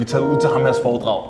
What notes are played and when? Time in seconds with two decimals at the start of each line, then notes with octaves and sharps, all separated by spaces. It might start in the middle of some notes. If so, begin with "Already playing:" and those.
0.10 E2 D#3 A#3 A#4
0.46 D#2 D#3 A#3
0.80 C#2 C#3 G#3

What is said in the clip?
vi tager ud til ham her foredrag.